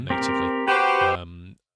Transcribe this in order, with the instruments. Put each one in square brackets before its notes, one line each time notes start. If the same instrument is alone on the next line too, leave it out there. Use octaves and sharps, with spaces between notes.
[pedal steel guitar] C4 G4 A#4
[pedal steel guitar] F#4 B4 [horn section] G4 C5